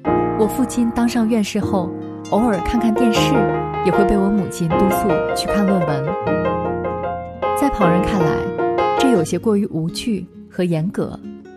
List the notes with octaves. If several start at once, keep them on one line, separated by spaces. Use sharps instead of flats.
A#1 A#2 A#3 D#4 G#4
G#2 F3 A#3 D#4
G#4
G#4
F4
F4 A#4
D#2 D#3 G#3 D#4 G#4 C5
F4 A#4
A#4
G#4
G#4
F4 A#4
C2 A#2 F3 C4 G#4 C5
C5 F5
A#4 D#5
C5 F5
A#4 D#5
C5 F5
C5
A#4 D#5
G#4 C5
F1 F2 D#3 G#3 D#4 A#4 D#5
G#4 C5
F4 A#4
G#4 C5
C5 F5
G#4 C5
F2 D#3 A#3 D#4 G#4 C5
F4 A#4
F4 A#4
G#4 C5
F4 A#4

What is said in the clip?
：“我父亲当上院士后，偶尔看看电视，也会被我母亲督促去看论文。”在旁人看来，这有些过于无趣和严格，